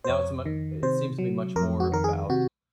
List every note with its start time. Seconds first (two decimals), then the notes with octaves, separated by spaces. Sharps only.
0.04 C5
0.09 F2 C#5
0.46 D#3
0.83 C3 C5
1.19 F#3
1.56 F2 A#4
1.80 F#4
1.92 D#3 A#4
2.04 G#4
2.30 C3 F#4